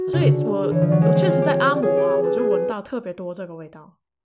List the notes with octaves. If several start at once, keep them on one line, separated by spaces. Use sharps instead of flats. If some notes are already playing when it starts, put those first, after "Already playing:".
Already playing: F#4
C#3
D3
G#4
E3 C#5
F3
F#3 D5
G#3 C#5
C4
F4
G4
D5
G#4 C#5
G4
G#4
A4 B4
G#4
G#4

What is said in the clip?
所以我嗯我确实在阿姆啊，我就闻到特别多这个味道，